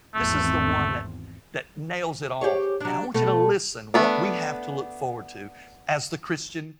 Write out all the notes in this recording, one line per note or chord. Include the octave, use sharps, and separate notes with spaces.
G#1 E2 A3 C4
G4 G#4 C#5
F#3 D4
B2 A3
A3 B3 D4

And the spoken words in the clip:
This is the one that, that nails it all. And I want you to listen what we have to look forward to as the Christian